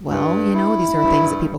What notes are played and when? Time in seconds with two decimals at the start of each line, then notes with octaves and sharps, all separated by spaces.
0.09 G2
0.54 E4
1.01 G2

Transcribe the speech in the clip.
well. You know, these are things that people